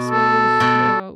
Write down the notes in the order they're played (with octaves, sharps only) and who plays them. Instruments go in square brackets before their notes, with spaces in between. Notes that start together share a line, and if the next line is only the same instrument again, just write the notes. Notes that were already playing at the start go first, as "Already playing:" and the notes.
Already playing: [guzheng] B2
[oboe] A4
[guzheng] B2